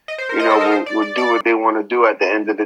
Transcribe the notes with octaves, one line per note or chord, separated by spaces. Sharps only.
D#5
C5
A#4
D#5
A4
A#4
C5
D5
D5
D5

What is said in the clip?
you know, will, will do what they want to do at the end of the